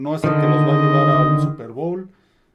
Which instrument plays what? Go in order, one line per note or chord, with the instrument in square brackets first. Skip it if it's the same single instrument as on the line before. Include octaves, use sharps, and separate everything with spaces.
[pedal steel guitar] D3 D#3 [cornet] D#5